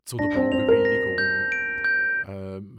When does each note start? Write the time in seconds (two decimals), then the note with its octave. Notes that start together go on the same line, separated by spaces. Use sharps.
0.19 D4 A#6
0.36 C4
0.52 C4 F7
0.68 A#4
0.85 A#6
1.18 G6
1.52 D7
1.84 G6